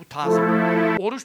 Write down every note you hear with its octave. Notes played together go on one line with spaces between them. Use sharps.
F3 A3 E4 A4